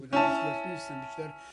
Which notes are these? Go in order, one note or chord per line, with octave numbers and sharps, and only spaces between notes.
C#4 E4 A5